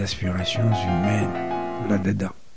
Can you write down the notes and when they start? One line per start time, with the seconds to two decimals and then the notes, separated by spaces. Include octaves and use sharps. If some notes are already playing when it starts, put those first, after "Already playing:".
0.23 A#2 D#5
0.40 E5
0.55 F3 A3 C4 D#5
0.72 F#5 G#5
0.87 A#2 F5 G5
1.04 D#5 F5
1.20 F3 A3 C4
1.35 E5 F#5
1.51 A#2 F#5 G#5
1.83 F3 A3 C4